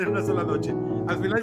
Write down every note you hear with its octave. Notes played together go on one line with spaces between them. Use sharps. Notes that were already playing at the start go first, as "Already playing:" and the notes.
A2 G#4
B1 G#4
E3 G#4
B1 F#4
A2
B1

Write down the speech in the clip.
en una sola noche. Al final